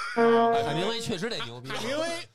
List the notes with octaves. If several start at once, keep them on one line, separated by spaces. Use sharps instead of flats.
A#3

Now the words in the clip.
啊， 海明威确实得牛逼。海明威